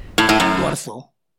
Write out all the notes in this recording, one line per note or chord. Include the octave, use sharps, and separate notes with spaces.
A2
A2
F#2